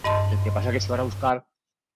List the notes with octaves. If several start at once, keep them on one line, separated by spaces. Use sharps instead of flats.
G2 D#5 A5 C6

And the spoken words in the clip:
El que pasa es que si vas a buscar